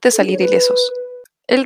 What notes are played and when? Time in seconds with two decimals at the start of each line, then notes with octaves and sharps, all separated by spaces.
0.13 A4
0.19 D4
0.26 G#4
0.33 C#5
0.40 B4